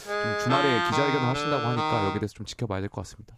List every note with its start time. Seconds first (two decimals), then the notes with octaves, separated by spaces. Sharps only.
0.07 G#3
0.49 D3 F3
0.92 D#3
1.34 D3
1.76 D#3